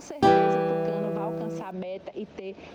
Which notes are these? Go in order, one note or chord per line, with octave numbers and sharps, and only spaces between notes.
E3 G3 E4 G4